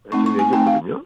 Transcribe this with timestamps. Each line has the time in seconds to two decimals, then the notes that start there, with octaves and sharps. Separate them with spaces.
0.12 A3 C4 D#4 C#6
0.26 C#6
0.39 G#5
0.53 A3 C4 D#4 G5
0.67 F5